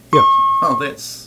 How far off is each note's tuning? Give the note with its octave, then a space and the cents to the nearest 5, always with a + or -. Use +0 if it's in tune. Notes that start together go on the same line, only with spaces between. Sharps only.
C#6 -35